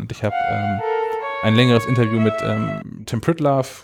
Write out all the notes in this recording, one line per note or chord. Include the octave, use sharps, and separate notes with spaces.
F5 F#5
A4 A#4
C#5
E5